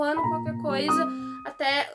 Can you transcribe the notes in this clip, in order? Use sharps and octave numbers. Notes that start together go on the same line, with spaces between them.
B5
A#2 A#5
A#2
G3
C4 D#6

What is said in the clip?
ano qualquer coisa até